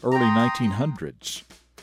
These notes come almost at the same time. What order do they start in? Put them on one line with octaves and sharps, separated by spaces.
A#5 G5 C6 D#6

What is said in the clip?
early 1900s.